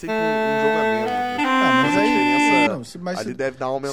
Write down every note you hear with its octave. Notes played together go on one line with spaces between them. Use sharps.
A3
B3
D4
C4
D4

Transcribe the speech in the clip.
têm com um jogo a menos, né? Ah, mas então essa aí, diferença eu- não, se- ali se- deve dar uma aumentada.